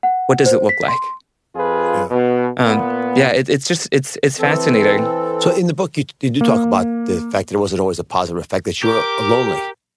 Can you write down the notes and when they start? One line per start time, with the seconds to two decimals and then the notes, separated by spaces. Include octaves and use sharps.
0.03 F#5
0.46 C5
0.69 B6
0.88 C6
1.55 F2 F4 G#4 B4
2.11 B2
2.65 A#2 B3
4.39 E3 C4 A4
6.41 A#3
8.83 G4 A#4 D6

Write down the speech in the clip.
what does it look like? Yeah. Um, yeah, it, it's just it's it's fascinating. So in the book, you, you do talk about the fact that it wasn't always a positive effect, that you were lonely